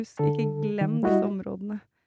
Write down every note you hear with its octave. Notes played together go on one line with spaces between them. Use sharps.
D3 A4
D#3
G3 E4 F#4 D#5